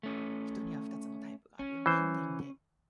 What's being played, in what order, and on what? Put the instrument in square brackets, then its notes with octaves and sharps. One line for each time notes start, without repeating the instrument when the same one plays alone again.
[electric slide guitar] A3 C#4
C#4
[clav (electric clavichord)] E3 C5